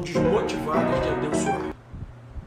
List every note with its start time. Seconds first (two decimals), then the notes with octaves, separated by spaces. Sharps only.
0.15 D#2 D#3 F#3 C5
0.25 B4
0.36 C5
0.73 C2 B2 F#3 E5
0.82 D#5
0.92 C5
1.01 D#5
1.32 D#2 D#3 F#3 E5
1.46 G5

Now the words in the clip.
desmotivadas de abençoar?